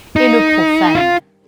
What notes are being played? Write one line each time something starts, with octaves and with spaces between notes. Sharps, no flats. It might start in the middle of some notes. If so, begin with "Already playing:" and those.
D#4
F4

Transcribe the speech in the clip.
et le profane.